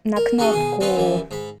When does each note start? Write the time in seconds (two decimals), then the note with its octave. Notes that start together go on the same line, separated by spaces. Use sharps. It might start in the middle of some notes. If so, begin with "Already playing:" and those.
0.16 A#4
0.38 C#4 D#4 F#4 G#4 A4 D#5
0.53 B2 G#4 D#6
0.80 C4 C#4 D#4 F4 B4
0.96 F#2 E3 G3
1.31 G#2 B5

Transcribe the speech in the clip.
на кнопку